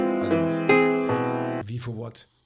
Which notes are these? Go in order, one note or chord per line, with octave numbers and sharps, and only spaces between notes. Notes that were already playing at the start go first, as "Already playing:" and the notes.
Already playing: E3 G#3 C4 F4
E3
C4 G#4
B2